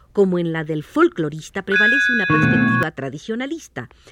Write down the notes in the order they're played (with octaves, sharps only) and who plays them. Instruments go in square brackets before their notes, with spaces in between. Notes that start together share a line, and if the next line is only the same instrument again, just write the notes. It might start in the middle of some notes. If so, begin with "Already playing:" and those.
[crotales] F#6 G#6 D#7
[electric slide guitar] D#3 [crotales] C#6
[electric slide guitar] B2 A3 C4